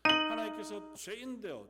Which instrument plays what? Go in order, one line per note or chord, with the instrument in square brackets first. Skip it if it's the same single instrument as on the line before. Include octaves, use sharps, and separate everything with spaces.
[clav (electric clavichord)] D#4 [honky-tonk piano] D#7 F#7